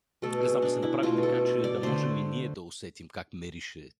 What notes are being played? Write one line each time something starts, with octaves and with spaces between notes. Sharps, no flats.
B2 A3 A4
G#4
D4
E4
B2 A3 F4
A4
D5
D3 A3 C5